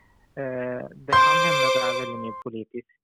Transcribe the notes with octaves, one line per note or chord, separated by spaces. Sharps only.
C5 C6 D6 G6